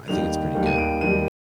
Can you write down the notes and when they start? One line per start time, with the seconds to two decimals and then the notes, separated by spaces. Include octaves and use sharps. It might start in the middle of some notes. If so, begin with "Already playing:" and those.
0.08 D#2 D#3 G3 F7
0.55 D#2 D#3 G3
0.66 D#7
0.78 D7
1.01 D#2 D#3 G3 D#7